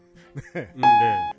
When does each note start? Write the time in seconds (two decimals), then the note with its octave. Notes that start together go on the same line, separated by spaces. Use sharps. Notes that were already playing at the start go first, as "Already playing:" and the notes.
0.83 G#5